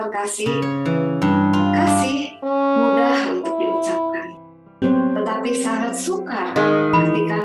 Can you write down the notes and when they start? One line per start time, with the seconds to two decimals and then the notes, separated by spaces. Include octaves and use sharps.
0.46 C#3
0.62 C#5
0.86 E3
1.22 G2
1.53 F4
1.87 D4
2.44 C#4
3.45 E4
4.82 F#3 B3 C4 G4 C5 C#5
6.56 D#3 G#3 F5
6.93 E3 B5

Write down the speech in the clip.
terkasih, kasih mudah untuk diucapkan, tetapi sangat sukar ketika